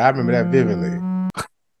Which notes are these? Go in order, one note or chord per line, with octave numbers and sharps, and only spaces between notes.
F3
F#3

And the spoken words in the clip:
I remember that vividly.